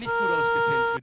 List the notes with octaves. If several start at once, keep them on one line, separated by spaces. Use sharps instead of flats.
A#4